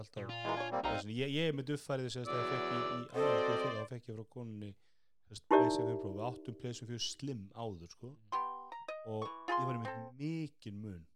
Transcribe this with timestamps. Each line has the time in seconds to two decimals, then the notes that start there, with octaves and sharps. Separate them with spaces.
0.17 A#2
0.30 F4
0.45 E3 G#3 E4 A#4
0.57 D4 C#5 G#5
0.71 G3 A#3 C4
0.84 B1 G3 C4 D#4 F5 A#5
2.26 E2 F#3 D5 E6
3.15 F#3 C4 A4 C5 D5 D#5
5.51 D#4 E4 G4 A#4 D5 E5
8.32 B3 G4 C6
8.72 A#5
8.88 D#5
9.22 E3 C#6
9.48 F4 G#4 B5 C6
9.85 C4 A4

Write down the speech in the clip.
alltaf þessin. ég, ég er með duffærið þess að ég fekk í, í ammæliskeið fyrir þá fekk ég frá konunni 5 Pro, við áttum PlayStation 4 Slim áður sko. Og ég var einmitt mikinn mun.